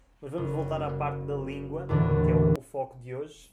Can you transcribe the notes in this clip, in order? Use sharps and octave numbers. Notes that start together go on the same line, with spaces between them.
F#1
D#2 A2 D3 E3 D4